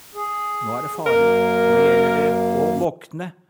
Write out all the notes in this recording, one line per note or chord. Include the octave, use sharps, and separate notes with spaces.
G#4
F#2 A#3 A#4